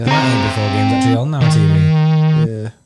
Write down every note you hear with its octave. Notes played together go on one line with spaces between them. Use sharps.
C4 A#5
D#3